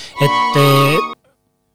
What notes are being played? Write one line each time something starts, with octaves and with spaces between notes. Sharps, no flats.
A#3 D4 F#4 B5 C#6
A#3 D#4 G4 C#6 D#6